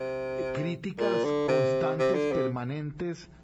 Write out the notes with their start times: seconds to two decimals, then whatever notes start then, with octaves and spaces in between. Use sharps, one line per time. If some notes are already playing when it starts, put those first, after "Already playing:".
Already playing: C3
0.99 A#2
1.24 D3
1.48 C3
1.99 C3
2.14 D3
2.32 C3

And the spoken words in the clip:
críticas constantes, permanentes